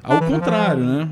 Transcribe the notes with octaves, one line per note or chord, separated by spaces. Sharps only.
D4
E3
D#3
F3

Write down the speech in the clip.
Ao contrário, né?